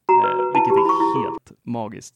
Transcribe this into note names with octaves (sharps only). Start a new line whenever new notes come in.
F#4 A#5
B4
B4
E4 A5
G4
B5
E4 C#6
E4
G#4